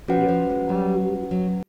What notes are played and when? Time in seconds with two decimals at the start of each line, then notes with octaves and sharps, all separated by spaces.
0.08 F3 C#4 F#4 B4 F#5
0.28 F3
0.49 G#3
0.69 F#3
1.31 F#3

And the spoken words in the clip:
Yep. Um,